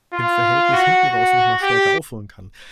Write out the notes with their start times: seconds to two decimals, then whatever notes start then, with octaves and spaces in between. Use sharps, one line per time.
0.14 F4
0.73 F#4
1.12 F#4
1.63 G4